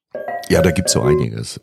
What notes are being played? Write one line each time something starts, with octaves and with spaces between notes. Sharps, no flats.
D5
F5
C#5
D5
F#4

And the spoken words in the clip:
Ja, da gibt's so einiges.